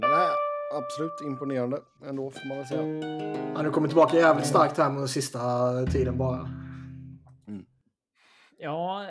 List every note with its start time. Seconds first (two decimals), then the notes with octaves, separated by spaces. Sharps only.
0.03 D5
2.36 G5
2.71 D#3
3.02 F#5
3.19 G#3
3.34 C3
3.89 C#4
4.08 F#5
4.41 D3
5.87 E2 C3